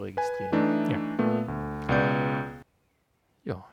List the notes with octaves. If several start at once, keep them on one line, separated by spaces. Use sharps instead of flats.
B4 G#5
E3 A3 D4 D#4
A#2 A3 B3
D2
C#2 B2 B3 D5 G6